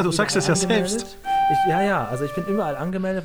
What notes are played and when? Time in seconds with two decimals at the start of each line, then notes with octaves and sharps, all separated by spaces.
0.29 G3
1.25 G5
1.88 D5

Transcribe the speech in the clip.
auch du sagst es ja selbst. Ich, ja, ja, also ich bin überall angemeldet,